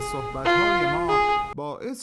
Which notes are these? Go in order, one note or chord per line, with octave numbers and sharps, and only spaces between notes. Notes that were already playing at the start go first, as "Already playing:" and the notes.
Already playing: G#4
F4
G#4